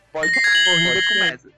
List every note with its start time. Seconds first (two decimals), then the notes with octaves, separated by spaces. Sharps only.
0.23 A#6
0.34 C7
0.44 G#6
0.55 F#7
0.65 G7